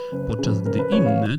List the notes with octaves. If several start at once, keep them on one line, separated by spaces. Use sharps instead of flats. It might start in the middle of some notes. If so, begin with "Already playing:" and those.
Already playing: B4
F#1
F2 C#3
F#1 A#4
B4
F2 C#3 C#5
F5